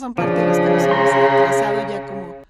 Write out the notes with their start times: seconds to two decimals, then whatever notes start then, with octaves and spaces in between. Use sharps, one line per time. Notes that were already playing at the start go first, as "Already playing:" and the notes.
0.18 C#3 F3 D4
0.91 A#5 C6